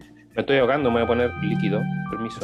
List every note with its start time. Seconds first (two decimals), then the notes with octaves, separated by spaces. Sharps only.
0.51 G5
0.81 F2 D#6
1.36 D3 F#3
2.06 D6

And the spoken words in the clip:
sí. Me estoy ahogando, me voy a poner líquido. Permiso.